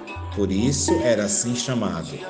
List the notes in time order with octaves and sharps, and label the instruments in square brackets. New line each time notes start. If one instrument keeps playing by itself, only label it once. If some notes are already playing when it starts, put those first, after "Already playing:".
[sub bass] F2
[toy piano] E4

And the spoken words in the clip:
por isso era assim chamado.